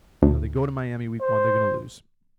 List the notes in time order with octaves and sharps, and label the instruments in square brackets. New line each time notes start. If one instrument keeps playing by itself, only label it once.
[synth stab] D2
[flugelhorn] C5